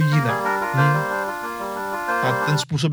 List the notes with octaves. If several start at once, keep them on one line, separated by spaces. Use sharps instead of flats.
C5
A#3 A#4
G3 G#4
D4 A#4
F4 A#4
A#3 C5
G3
D4
F4
A#3
G3
D4
F4
A#3 C5
G3
D4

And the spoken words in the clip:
jiné. Hmm. A ten způsob,